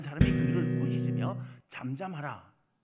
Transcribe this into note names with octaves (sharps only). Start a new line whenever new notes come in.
B2 D#3 E3 F#3